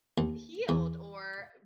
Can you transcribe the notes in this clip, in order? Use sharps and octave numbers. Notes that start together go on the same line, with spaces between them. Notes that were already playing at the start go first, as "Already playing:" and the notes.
D#2
E2